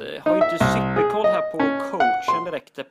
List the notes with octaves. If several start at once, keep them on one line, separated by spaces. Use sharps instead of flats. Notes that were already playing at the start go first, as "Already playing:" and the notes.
D#4
E5
C2
G#4
D#5
C#4
F#5
C6